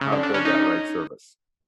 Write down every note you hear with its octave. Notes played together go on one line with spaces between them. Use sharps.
C#3
D3
D4
C#4
D#4